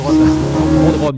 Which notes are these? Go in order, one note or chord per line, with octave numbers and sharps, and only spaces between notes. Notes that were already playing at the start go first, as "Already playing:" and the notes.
Already playing: D#2
D#3 D#4
C#2
C#3 F3
D#2 D#4
C#4
D#3
C4
G#3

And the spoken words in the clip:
De rhum. trop, trop de rhum.